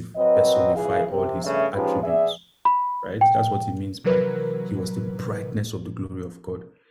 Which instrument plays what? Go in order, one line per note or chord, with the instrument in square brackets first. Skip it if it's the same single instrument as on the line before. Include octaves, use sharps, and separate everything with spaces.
[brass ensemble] F#3 C4 B4 D#5
C#2 E3 E4 G#4 F5
C3
G2 C#3 A3 E5
F3 G#3 C#4 D#4 G4 B4
B3 G#4 B4 D5 E5
[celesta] B5
G5
[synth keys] C3 E3 F#3 A#4 B4